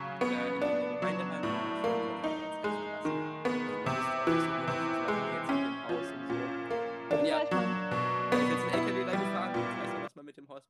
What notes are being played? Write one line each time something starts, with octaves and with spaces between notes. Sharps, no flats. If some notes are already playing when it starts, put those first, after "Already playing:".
Already playing: C#3 F#3
B3
D4
F#3
A2
A#3
D#4
G#3
D#3
B3
C3
E3
C3
G#3
C#4
F3
A#2
A#3
D4
F#3
B2
B3
E4
G3
A#2